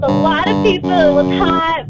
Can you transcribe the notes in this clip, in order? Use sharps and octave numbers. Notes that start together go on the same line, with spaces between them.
G2
G2
F#2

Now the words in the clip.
a lot of people. It was hot,